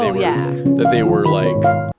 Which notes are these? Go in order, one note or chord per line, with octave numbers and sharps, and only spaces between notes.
B2 F5
F4
C#3
B4
F3 C#4
F3 F5
D#3
F3 F4
D#3 B5
B2
C#5
G#2
F5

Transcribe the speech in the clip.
they were yeah. that they were like